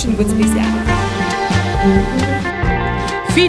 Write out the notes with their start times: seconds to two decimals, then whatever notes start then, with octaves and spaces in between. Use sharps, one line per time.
0.07 A3
0.17 G#3
0.29 A3
1.82 G3
1.98 A#3
2.12 C4
2.26 C#4